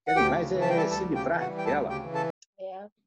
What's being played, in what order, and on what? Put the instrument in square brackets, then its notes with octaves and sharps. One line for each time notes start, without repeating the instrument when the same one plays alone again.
[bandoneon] F#5
D2 G4 G5
C#3
E3
A5
G3 G5
A4 A5
D2 A4 A5
C#3
G4 G5
E3
F#4 F#5
G3
G5
D2 A4 A5
C#3
G4 G5
E3
A4 A5